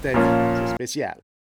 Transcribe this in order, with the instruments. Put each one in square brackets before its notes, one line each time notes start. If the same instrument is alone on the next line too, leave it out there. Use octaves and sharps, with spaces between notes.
[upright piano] A#2 F3 A#3 C#4 F4